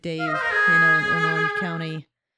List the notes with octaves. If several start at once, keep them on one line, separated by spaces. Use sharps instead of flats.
F5
D#5
C5
A#4
G#4